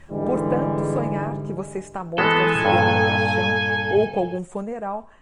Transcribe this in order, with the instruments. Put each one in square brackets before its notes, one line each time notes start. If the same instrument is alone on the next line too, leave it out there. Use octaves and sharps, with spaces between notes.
[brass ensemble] G#2 D3 E3 G3 G#3
[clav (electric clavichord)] E3 G#3 B3 [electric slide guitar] A4 [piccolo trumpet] G#5
[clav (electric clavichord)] G2 A#2